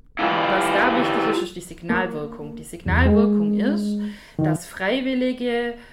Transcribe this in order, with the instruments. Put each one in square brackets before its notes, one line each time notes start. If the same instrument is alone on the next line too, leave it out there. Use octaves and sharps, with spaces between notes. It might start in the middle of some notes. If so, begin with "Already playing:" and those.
[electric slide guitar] E4 F4 G4 B4
[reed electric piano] A#3
E2
G#3
D#3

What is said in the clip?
Was da wichtig ist, ist die Signalwirkung. Die Signalwirkung ist, dass freiwillige